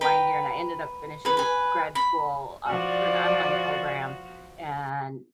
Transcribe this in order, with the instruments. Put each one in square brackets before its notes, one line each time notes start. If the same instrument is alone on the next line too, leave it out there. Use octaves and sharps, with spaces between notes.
[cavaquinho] B4 G5 A#5
G#4 B4
B4 G#5
B5
[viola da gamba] F3 F#4 [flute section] D5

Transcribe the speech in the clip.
windier, and I ended up finishing grad school um, through an online program, and